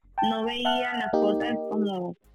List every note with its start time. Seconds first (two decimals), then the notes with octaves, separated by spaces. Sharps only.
0.18 G5 A5
0.65 E5 F#5 A5 F6 F#6
1.13 A#3 D#4 G4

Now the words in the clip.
no veía las cosas como